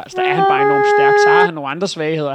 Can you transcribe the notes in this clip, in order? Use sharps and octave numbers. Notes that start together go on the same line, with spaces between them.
F#4
G4
G#4